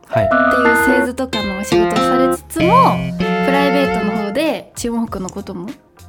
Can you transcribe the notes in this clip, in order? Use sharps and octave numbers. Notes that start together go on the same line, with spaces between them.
E5 F5
B3 C4 D#5 D6 E6 F#6
D#6
E4 A#4 A5 F#6 A6 C7
C4 F4 C#5
C5
F3
C4
C3 F3 D#5
F#3 A4 F5